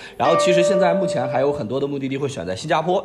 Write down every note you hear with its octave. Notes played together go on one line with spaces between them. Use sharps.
D#4 D5